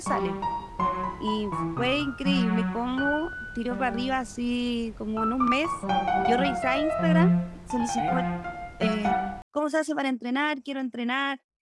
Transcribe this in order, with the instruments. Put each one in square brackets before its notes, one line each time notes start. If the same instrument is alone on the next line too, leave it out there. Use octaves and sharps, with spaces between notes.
[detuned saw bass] G3 [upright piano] C#6
[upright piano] A#5
[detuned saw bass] F#3 [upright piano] C6
[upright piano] B5
B5
[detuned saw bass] E3 [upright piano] C#6
[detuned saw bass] C3 [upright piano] D#6
[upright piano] F6
[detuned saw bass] F#3
[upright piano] F#6
[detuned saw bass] G3
[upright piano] E6
D6
C#6
[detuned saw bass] G3
[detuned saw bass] F#3 [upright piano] G5
[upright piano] F#5
[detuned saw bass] G3
[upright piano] F#5
[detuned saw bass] F#3
[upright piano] F5
E5
D#5
E5
[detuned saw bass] F3
[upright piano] A5
G#5
G5
F#5
[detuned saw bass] F3 [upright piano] F5
[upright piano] F5
[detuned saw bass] F#3 [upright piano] E5
[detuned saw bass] G3 [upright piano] F#5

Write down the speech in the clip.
sale. Y fue increíble cómo tiró para arriba así como en un mes. Yo revisé Instagram, solicité eh, cómo se hace para entrenar, quiero entrenar,